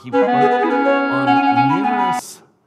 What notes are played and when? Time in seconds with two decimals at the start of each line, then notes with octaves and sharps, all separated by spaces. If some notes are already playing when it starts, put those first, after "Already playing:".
0.13 C#4 B4
0.22 G#3
0.27 B3
0.41 G#4
0.51 B4
0.60 G#4
0.64 E4
0.70 C#4 B4
0.85 C#5
1.27 C#4 F#5
1.36 G#5
1.42 C#4 F#5
1.55 C#4 G#5
1.70 C#4 B5
1.84 B3 G#5
1.98 B5